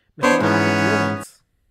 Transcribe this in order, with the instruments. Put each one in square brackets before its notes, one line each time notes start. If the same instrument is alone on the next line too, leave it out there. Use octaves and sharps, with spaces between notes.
[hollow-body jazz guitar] B3 D4 [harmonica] C5 C#5
[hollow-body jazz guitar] G#2 E3 [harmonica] B3 C#4